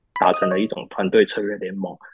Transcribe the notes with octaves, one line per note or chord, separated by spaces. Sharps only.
B5
D#5
D#6
D#5
C#5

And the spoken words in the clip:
达成了一种团队策略联盟。